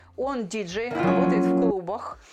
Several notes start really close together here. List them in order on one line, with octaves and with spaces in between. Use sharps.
A#3 E4 F4 F#3 C#4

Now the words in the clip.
Он диджей, работает в клубах.